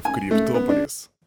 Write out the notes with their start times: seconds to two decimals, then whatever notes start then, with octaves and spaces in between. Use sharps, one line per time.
0.05 G#5
0.31 A3
0.54 B3
0.69 D4